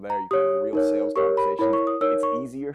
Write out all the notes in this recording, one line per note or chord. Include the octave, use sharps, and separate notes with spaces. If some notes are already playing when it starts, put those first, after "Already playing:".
A#5
G4 C#5 D#6
D#4 A#4 C#5
G4 A#4 C#5 C#6
B5
E4 A#4 C#5 B5
C#6
D#6
D#4 A#4 C#5 E6
C#6